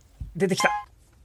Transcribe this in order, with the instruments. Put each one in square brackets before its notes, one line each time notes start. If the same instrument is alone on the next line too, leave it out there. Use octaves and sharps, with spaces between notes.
[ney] G#5 [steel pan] C6